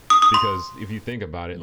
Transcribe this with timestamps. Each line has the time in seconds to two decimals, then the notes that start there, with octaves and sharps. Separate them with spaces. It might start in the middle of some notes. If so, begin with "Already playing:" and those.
0.10 D#6
0.22 D#6
0.34 C6